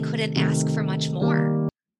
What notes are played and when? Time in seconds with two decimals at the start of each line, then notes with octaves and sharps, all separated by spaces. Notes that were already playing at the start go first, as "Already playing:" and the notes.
Already playing: C3 D#3 A3
0.36 C3 D#3 A3
1.21 D#3 G3 A#3